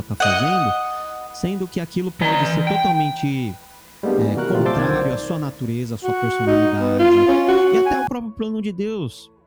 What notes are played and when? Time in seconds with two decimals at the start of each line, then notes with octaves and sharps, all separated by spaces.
0.20 D#5 F#5
2.21 E3 A#5
2.67 G5
4.03 G3 G#3 A#3 B3 D4
4.18 E3
4.36 C3 F#4 A#4 F#6
4.52 A#2 F#3 G3 A3 C4 F4
4.65 C5 F5 A5 C6 D6 E6
4.78 B1 D#3 C5 D5 G#6
6.03 F#4
6.47 D#4
6.78 B3
6.99 F4
7.28 C#4
7.48 F#4
7.86 G#5